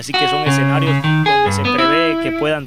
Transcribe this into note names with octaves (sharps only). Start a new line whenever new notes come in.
F#4
C#3
C#3
D#3
G#4
G2
B3
E4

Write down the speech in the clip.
así que son escenarios donde se prevé que puedan